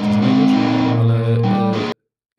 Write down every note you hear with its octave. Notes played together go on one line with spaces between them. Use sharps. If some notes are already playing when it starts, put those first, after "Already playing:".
Already playing: A#2 G#3
C4
A#2 D#4 G4
A#2
A#3
G3
A#3 F4 G#4